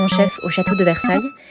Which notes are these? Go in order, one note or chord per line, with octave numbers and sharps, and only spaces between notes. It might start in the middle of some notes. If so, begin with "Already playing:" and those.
Already playing: D6
F#3
E6
F#3
B3
C#4